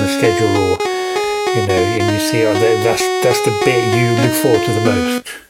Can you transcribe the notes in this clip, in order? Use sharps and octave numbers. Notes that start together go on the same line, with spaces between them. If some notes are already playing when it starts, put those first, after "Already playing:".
Already playing: C#4
F4
G#4
G#4
F#4
G#4
F#4
F#4
F4
F4
D#4
F#4
F#4
G#4
F#4
F4
C#4
D#4
F4
B3